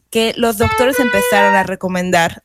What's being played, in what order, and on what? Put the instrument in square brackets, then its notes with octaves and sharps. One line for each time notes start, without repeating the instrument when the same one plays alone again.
[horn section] A4
B4
[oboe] A#5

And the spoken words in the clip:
que los doctores empezaron a recomendar